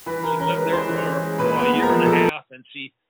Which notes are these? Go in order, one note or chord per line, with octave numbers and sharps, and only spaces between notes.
E3 B4 B5
E3 A#4 A#5
C#4 A#4 A#5
G#3 B4 B5
E3 C5 C6
E3
C#4
G#3
A#2 B4 B5
B3 B4 B5
G#3
A#4 A#5
F3
A#2 A4 A5